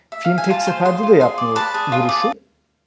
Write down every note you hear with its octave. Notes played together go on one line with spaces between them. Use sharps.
E5
F5
G#5
F4 A5
C5 C6
G#4 C6
F4
G#4 C6
D5
B4 A5
G#4
F4
D5